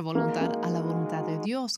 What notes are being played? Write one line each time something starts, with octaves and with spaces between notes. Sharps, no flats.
D#3 G#3 A#3 F#4
A#3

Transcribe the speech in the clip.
voluntad a la voluntad de Dios,